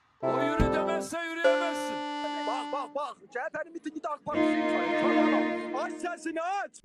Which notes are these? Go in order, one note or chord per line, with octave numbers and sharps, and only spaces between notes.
C3 E4 A4
F2 G3 C4
D4 C5
A#3 D#4 F4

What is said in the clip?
O yürü demezse yürüyemezsin. Bak bak bak. CHP'nin mitinginde AK Parti şeyi çalıyor. Çal baba. Aç sesini aç.